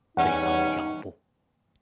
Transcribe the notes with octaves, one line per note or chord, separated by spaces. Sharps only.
E2 G3 C#4 D#4 F#5